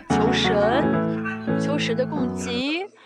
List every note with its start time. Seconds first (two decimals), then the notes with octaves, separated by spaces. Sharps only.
0.10 E2 C#3 F#3 A3 F#4 F#5
0.27 F#3 F#4
0.44 F#3 F#4
0.62 F#4
0.72 E4
0.79 A2 E3 A3 C#4
0.93 E3 E4
1.47 A2 E3 A3 C#4
2.16 F#2 F#3 B3